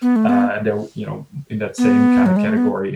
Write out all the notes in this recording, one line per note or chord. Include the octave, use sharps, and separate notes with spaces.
B3
A3
B3
B3
F#3
G#3
A3
B3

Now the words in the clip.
uh, and they're you know in that same kind of category.